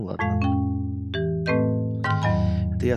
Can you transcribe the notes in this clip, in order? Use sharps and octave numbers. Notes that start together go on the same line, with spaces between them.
F2 A2 G#3 F5
C#4 G5
E3 G4
A2 A3 C4 B4 D#5 G6
G#2 D#3 G5 C6 F6
E2 F#3 D#5 G#5 B5